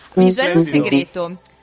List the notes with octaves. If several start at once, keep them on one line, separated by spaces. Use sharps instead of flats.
F#3
E3
D3
C#3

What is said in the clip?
Vi svelo un segreto.